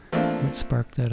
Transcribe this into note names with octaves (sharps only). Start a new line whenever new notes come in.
F3 A3 A#3 C4 D4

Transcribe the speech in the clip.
What sparked that